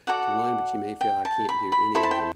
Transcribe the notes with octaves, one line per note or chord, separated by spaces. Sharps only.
F#4 A4 D5 F#5
G5
A5
B5
B5
E4 A4 C5 B5
A5
G5